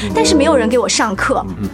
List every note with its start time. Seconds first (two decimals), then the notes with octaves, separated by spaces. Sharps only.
0.10 D#4
0.15 A#4
0.19 G3
0.24 B4
0.29 G#3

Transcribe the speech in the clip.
但是没有人给我上课。